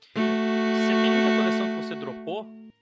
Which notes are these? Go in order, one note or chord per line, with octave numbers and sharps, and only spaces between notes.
A3 F#4